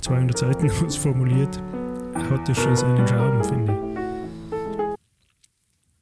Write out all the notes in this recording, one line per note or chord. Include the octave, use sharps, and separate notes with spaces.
F2
A#4
F2
A4
D3
F#3
B3
E2
B2 A#4
B4
G3 B4
A#4
A2 G#4
G4
A2
F#4
E3
A4
G#3
G#4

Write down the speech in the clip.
200 Seiten ausformuliert, hat das schon seinen Charme, finde ich.